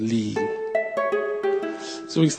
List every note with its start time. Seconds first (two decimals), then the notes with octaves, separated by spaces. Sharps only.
0.36 A4
0.75 E5
0.97 C#5
1.12 G#4
1.43 G4
1.62 E4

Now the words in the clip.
liegen. Ist übrigens